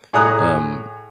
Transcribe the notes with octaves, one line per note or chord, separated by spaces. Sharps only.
A2 G#4 C#5 A#5 D#6 F#6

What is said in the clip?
Um,